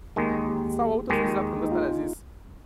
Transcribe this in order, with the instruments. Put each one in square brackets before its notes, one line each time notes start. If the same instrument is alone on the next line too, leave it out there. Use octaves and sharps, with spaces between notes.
[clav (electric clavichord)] D#2 D#3 G#3 [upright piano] A#3
[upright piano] G4
G#4
[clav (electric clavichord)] D#2 D#3 G#3 [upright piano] A#4
[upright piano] G#4
D#4
F4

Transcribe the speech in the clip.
s-au autosesizat când ăsta le-a zis